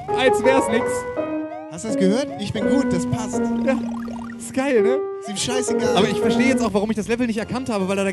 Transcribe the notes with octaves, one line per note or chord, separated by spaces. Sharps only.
G#4 G#5
G#4 G#5
A#4 A#5
C#5 C#6
B4 B5
B4 B5
D#4 D#5
C#4 C#5
C#5
B3 B4
A#3 A#4
G4
G#4
A#3 A#4
B4
A#3 A#4
G#4
G#4
A#3 A#4
A#3 A#4
B3 B4